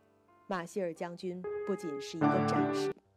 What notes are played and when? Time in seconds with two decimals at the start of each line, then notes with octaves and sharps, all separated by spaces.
1.44 G#4
2.21 A2 D3 D4 F#5 D6
2.56 D4 G4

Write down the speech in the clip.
：“马歇尔将军不仅是一个战士，